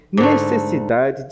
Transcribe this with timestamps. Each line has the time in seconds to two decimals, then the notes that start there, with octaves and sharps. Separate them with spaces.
0.17 G#2
0.20 D3
0.23 A3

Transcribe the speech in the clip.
necessidade